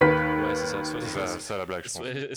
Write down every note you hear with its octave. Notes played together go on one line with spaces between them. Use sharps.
D#2 D#3 B4 B6